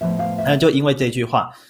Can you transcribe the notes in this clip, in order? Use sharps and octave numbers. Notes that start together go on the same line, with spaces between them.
A2 F3 G#3 B3 E5
F5
E5